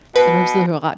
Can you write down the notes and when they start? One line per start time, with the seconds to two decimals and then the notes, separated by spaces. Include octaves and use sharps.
0.15 B2 B4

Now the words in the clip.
man kan ikke sidde og høre radio.